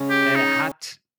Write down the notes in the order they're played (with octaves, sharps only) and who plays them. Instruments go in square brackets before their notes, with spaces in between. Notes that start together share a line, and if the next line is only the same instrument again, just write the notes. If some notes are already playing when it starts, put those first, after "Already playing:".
Already playing: [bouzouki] C#3 G#3 C#4
[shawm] G4
D#4